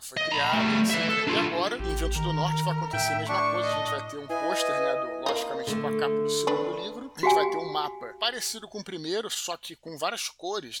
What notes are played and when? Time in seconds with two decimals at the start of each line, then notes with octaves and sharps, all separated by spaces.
0.17 D#5
0.32 A#5 B5
0.53 G3 A3
0.90 B4 E5
1.09 A4
1.27 D4 F4
1.79 A1 G4
2.16 D#3 A#4
2.93 A2 E5 G5
3.29 D4 C#6
3.64 D#5
4.29 E4 B4 D#5 G#5
5.26 A#3 D#4
5.67 D3 A3
6.47 D4 B4
7.23 F#4 G4 F5 G#5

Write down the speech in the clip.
foi criada, etc. E agora, em Ventos do Norte, vai acontecer a mesma coisa. A gente vai ter um pôster, né? Do, logicamente com a capa do segundo livro. A gente vai ter um mapa parecido com o primeiro, só que com várias cores,